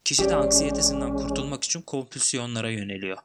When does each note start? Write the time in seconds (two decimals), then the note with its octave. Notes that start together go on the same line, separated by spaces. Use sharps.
0.19 A1 G#3 C#4 D4 G4 A4